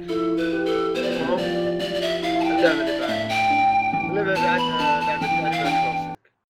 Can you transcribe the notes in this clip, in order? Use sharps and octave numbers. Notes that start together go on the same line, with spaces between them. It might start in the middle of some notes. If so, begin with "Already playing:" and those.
Already playing: F3
E4 A4
B4
G4
A4
B3 C5
D5
C5
F3 D5
F3 D5
D5
E5
E4 F5
A5
G5
D5
D4 E5
D5
F5
A2 E5
G5
D4
E3
B3 A5
B5
D4 A5
A5
E3 G5
F5
D4 G5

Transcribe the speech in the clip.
شوي المهم اللعبة اللي بعدها. اللعبة اللي بعدها لعبة Animal Crossing